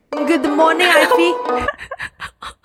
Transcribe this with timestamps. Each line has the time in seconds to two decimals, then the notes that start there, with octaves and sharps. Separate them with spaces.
0.13 D#4 D5
0.46 D4 G4 G#4
0.60 C4 F#4 A#4
0.97 F3
1.14 B4
1.45 B3 D#4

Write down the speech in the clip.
Good morning, Ivy.